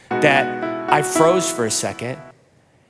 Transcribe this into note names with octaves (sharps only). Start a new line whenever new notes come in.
B2 G#3 B3 D#4 F#4
F#4
E4
F#4
E4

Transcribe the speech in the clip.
that I froze for a second.